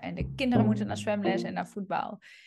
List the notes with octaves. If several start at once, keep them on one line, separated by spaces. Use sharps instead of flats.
C2
A#2 G#3 C4
G#2
F3 A#3 F4